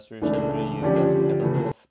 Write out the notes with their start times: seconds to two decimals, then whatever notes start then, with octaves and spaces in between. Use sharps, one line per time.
0.22 C#2 C#3 E3 A3 D4
0.81 D3 F3 C#4 G4 D5
1.42 C#3 E3 A3